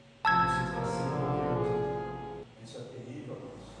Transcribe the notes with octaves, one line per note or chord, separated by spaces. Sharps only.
A1 C3 F3 A5 E6 G#6
A#3
D3
G#4